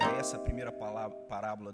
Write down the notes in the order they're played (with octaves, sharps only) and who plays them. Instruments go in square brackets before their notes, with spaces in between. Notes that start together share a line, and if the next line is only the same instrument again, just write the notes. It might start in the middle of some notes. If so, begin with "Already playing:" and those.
[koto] A#3 C4 D#4 [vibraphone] G4 D#5 E5 [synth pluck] A#5